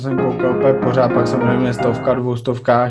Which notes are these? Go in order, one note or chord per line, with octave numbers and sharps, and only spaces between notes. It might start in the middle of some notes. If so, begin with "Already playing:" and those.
F4
A#1 G#4
F4
G#2 G#3
G#4
A#1 D#4
C4
F4
A#2 G#3 D#4
A#4
C2 G#4
C3 D#3 F5